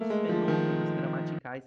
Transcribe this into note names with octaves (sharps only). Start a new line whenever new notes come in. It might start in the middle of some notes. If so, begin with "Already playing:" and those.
Already playing: A3 A#3
G#3
F3
D#3